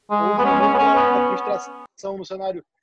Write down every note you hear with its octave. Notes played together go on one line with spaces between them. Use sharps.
G#3
B3
C#4
C#4
B3
C#4
B3